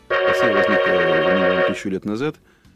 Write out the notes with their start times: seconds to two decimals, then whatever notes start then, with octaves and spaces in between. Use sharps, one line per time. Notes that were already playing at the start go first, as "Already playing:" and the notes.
0.10 F#4 A#4 C5 C#5 D#5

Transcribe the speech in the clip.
Россия возникла минимум тысячу лет назад.